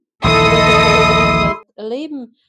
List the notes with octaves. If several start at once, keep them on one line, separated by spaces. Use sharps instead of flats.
A#1 D#2 E3 E4 A4 D#5 C6 D#6